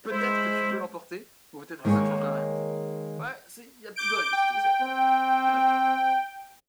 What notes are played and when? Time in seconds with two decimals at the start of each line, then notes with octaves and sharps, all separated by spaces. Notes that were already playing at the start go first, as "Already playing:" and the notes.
0.11 G#3 E4 C5
1.85 D#3 G#3 A#3 G#4 C#5
3.96 D6 G6 D7
4.33 G5
4.81 C4